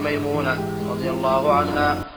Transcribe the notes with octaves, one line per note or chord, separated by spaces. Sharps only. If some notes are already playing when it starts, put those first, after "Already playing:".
Already playing: G#2 E3 F#4
G#2
E3
G#3 G4
G#3
E3 F4
G#3
F#2 F4
F#1 D#4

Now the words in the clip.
ميمونة رضي الله عنها